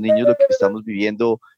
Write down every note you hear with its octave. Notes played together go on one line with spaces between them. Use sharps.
D#5
D5
C#5
C5
B4